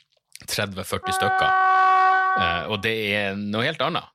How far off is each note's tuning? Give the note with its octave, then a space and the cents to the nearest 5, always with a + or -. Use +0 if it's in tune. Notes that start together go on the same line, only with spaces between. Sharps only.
F#4 +35